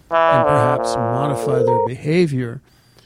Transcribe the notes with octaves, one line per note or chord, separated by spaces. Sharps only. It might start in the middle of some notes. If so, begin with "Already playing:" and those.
E3 E5
D5
D3 C5
A#2
A4
A#4
C5
A#5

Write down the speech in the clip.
and perhaps modify their behavior